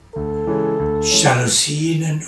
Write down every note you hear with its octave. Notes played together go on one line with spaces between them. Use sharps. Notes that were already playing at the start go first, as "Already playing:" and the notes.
D2 A4
C#3 E3 G#3 C#4
D2
E3 G#3 C#4